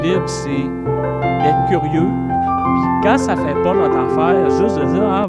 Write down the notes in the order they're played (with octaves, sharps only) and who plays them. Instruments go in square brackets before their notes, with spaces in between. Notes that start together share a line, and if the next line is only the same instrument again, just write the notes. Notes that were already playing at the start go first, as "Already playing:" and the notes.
Already playing: [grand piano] C2 C3 F3 D5
A4
C2 C5
C3 F3
C2 A4
D5
C5
C3 F3 F5
G5
C2
C3 F3
F2 G5
D6
D6
C3 F3 C6
A5
F2 A4
C5
C3 F3 C5
A4
F2 G4
F4
C3 F3 G4
G4
F2 A4
D5
C3 F3 C5
A4